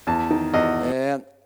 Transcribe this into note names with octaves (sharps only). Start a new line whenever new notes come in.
E2 A5
D#3
E2 D#5